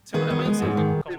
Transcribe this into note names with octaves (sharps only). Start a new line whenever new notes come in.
D#3 G#4 B4
B3
G#3
G#2
D#3